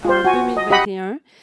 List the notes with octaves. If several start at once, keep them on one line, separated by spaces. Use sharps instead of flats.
F4 C5
F#4 G#5
D#5
G4 D#5 F#5 B5